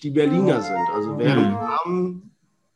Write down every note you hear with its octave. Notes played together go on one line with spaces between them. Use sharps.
C4
D3
A4
F5
A#5
G#4
D3
G#3
F4
A#3
A4